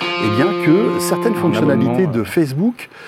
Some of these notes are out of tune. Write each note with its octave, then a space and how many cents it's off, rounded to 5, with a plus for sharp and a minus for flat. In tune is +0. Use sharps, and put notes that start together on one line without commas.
F3 +0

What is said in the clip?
eh bien, que certaines fonctionnalités de Facebook